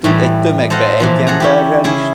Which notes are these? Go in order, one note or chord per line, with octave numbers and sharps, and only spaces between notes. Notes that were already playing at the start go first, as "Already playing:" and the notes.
A2 E3 G3
A4 C5 D#5 F5 F#5
A#2 E3 F3
G#4 A4 F#5 A#5
C#4 E4 G4
C#3 E4 G#4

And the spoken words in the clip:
tud egy tömegbe egy emberrel is